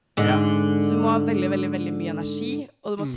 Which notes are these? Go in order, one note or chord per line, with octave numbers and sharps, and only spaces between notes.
G#2 D3 G#3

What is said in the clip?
Ja. Så du må ha veldig, veldig veldig mye energi, og du må Mm.